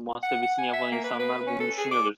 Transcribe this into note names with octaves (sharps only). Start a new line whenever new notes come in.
F#5
F#5
G#5
E5
A#3
B4
B4
C#4
A4
G#4
D6